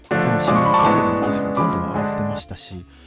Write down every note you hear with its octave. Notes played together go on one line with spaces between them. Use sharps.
D3 F3 A3 D4
F3 G#3 D4 D6
C#6
B5
A5 C#6
D6
A2 G#3 B3 D4 A5 C#6
C#3 G#3 B3 D4
C#3 F3 G#3 C#4 B5 D6
D3 G#3 D4